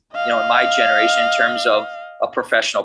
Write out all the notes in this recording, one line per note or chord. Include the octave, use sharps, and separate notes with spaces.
D#5 F5